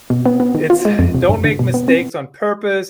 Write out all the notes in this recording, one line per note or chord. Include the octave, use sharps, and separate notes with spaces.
B2
B3
B3
D#3
F4
G#3
F2
C3
G2
D3
B2
B3
C4